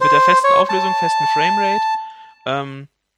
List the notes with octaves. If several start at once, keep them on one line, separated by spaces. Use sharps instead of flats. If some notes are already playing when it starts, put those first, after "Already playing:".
C5
C#5
A5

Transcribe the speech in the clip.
mit der festen Auflösung, festen Framerate. Ähm,